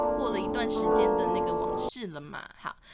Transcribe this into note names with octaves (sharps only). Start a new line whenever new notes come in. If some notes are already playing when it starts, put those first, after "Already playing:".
Already playing: A2 F3 A#3 C4 D4
A2 F3
F#2 D3 F3 A3
A#3 B3
F#2 D3 F3
B2 G3